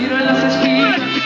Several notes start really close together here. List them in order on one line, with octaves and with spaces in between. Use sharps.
C#4 E3 C4 G4 A#4